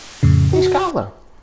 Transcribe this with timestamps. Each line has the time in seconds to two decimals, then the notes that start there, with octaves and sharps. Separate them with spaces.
0.23 F2 A2 C#3
0.53 F#4